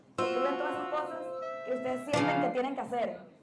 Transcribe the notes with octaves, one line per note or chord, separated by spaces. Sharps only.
F4 F#4 C5 E6
E5
C#3 E3 F3 D4 F5 C7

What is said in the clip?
escriban todas esas cosas que ustedes sienten que tienen que hacer.